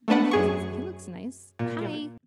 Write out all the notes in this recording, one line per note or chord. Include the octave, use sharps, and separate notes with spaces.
A3 B3 D4 B4 F#5
F#2 G#4 C#6
A#2